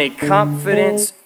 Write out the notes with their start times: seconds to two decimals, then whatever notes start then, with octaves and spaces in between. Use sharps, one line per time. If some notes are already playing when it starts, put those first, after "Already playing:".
0.22 D3
0.72 G#3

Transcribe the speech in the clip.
a confidence